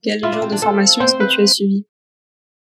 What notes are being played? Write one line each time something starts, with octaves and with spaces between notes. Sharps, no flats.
E4 F4
D4
C4
D4
C4 A4
C4 C5
B4